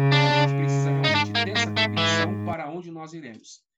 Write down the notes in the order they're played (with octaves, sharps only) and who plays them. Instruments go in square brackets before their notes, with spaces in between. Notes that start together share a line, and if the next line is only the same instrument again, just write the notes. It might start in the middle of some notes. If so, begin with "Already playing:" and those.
Already playing: [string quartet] C#3
[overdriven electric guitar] D4
[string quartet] C#3
[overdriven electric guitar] D#4
[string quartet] G#2 [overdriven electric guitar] D4
[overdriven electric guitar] A#3
A#3
A3
E3